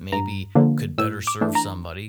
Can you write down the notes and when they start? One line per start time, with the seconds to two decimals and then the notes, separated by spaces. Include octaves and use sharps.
0.12 G2 A#5
0.55 D3 F3 A#3 D4
0.98 A2 E6
1.27 D6
1.41 E3 A3 D4
1.55 A#5